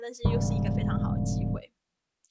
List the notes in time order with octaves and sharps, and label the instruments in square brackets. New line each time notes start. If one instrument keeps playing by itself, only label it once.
[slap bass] E1 G#2 C#3 G3